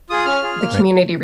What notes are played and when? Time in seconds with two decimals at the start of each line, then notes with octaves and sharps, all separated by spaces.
0.10 F4 G#4 D#6
0.25 C#4 F6
0.42 F4 G#4
0.59 A#3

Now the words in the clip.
the community right.